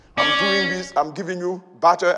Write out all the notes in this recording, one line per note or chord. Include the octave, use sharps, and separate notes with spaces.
C#4 D5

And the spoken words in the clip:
I'm doing this. I'm giving you butter.